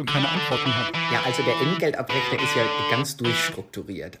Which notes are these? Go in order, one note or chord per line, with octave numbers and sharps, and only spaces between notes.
D3
G3
E3
D3
D3
E3
E3
B2
D3
E3